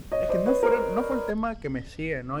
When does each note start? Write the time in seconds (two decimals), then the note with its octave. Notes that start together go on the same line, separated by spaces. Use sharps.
0.12 C#5 D#5
0.29 C5 D5
0.46 B4 C#5
0.63 A#4 C5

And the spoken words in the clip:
es que no, fueron, no fue el tema que me sigue, ¿no?